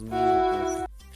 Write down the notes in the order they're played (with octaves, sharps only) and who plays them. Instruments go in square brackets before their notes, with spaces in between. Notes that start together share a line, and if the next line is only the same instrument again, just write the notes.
[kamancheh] E4 F#4